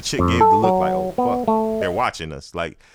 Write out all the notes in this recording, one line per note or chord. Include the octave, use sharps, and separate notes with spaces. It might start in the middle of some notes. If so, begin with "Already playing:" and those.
F2
A4
F#3
B3
A3
D#5